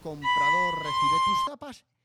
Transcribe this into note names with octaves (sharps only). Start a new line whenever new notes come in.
B5
C6